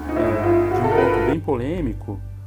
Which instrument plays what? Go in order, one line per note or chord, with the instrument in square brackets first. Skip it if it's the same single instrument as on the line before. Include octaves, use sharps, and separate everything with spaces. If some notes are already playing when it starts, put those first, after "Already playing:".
Already playing: [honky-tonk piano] D2 D3
D#4
E4
F4
F#4
A4
A#4
B4